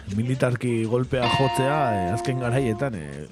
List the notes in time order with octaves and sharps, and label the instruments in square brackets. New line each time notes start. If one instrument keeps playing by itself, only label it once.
[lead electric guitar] F4 A#5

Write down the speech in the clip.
militarki golpea jotzea e, azken garaietan e,